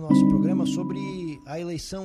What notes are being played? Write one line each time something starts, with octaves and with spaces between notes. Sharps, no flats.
D3 G3 C4 D4 D#4 B5